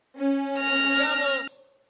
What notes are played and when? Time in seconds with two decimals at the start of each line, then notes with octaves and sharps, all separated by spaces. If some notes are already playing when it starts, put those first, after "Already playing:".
0.18 C#4
0.59 F6 A#6